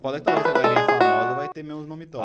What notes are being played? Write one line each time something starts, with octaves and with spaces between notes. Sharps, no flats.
E3 A3 D4 F#4
G#4
B4
B4
G#3 D4 A4
G#4
G#4
G#3 D4 F#4